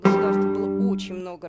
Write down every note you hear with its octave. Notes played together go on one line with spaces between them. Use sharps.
G2 G3